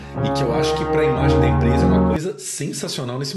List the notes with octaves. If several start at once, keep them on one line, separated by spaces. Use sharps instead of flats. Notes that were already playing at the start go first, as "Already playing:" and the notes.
Already playing: C#2
C#3
D#3
D#2 C#3
F#3